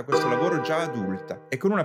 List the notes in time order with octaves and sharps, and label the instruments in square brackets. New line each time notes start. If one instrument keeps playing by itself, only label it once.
[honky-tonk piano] D#3 G4 B4 D6